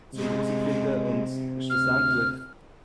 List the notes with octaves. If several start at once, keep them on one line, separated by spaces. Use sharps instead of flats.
C3 G#3
D2 F6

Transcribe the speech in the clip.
um herauszufinden. Und schlussendlich,